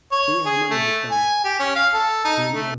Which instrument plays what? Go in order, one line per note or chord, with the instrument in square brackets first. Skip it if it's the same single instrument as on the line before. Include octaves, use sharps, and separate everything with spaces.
[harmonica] C#5
G#4
A3
G#5
G4
C#4
F5
A4
D#4
A3